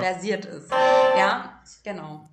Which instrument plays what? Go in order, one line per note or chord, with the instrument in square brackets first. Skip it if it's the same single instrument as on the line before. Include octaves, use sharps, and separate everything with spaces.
[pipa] C4 [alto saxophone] C5 [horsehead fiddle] D5 A5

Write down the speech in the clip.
versiert ist. Ja, genau.